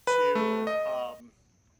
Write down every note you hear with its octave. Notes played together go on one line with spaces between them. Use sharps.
B4
A3
D#5